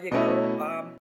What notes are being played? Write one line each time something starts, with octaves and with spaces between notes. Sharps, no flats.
B2 A3 C#4 E4 D#5